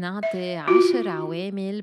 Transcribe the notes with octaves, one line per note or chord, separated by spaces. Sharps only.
E5
F4 F#4